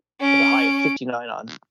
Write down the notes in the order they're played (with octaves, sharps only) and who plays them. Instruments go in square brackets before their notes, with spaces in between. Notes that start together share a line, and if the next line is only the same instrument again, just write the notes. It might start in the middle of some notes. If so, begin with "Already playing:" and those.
[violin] C#4 D7